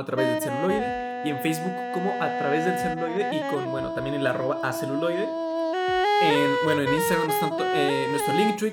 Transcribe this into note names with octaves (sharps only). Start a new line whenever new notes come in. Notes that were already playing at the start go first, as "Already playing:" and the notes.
D#4
D#4
C#4
C#4
B3
B3
A#3
B3
D#4
C#4
F#4
E4
F#4
G#4
A#4
B4
B4
B4
A#4
G#4
E4
F#4
A#4
G#4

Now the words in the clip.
a través del celuloide y en Facebook como a través del celuloide y con, bueno, también el arroba a celuloide. En, bueno, en Instagram está eh, nuestro Linktree